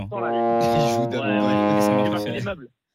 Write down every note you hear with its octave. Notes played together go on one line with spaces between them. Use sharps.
A#2
G#2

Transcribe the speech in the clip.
tout le temps là, lui. Il joue Dame ouais, 2. ouais. C'est ça ma Il fait partie préférée. des meubles.